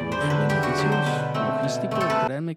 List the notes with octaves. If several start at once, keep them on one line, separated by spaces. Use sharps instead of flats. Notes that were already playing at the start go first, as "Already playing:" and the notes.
Already playing: E2 D5
C5
D3 F#3
B4
E2 G4
F#4
D3 F#3 G4
C5
B2 B4
A3 C4
B2
A3 C4
A4
B4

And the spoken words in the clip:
los beneficios logísticos, créanme